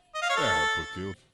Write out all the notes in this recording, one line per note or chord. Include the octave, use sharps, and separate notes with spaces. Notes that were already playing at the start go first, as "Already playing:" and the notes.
D#5
F5
C#5
A4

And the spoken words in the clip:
É, porque eu,